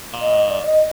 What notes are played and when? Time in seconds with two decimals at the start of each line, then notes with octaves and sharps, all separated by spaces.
0.21 D#5
0.50 D5
0.65 D#5